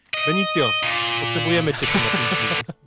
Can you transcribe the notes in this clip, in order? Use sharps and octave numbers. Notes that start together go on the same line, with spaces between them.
D#5
A#2
D3 B3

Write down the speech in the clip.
Benicio, potrzebujemy cię tu na 5 minut.